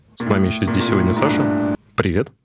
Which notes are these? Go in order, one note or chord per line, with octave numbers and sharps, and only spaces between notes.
A#2
A2
A#2
A#2
A2
A2
G#2
G2
G#2